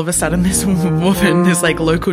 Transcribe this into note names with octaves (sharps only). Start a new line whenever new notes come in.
A1
D#2
D#3
F3
A1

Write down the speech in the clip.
of a sudden, this woman, this like local